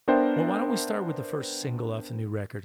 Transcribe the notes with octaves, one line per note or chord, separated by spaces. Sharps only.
B3 D4 A#4 C5 E5 G5